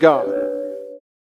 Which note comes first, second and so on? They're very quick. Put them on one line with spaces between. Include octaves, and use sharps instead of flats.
C#5 B4 G4 D4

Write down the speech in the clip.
God.